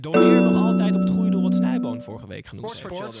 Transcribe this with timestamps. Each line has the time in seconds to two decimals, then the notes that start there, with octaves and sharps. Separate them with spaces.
0.14 F#2 B3 E4 F4 A4 D5 E6